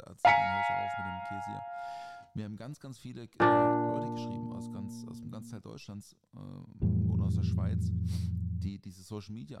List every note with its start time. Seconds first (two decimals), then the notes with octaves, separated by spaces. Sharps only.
0.25 F5 G#5 A#5 B6 C#7
3.40 A#2 D4
6.82 F2 A2 E3 G3